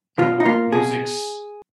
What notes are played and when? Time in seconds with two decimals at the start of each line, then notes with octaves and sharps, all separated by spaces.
0.18 B2 F4
0.40 D#4
0.45 A#3 F4
0.72 B2 G#4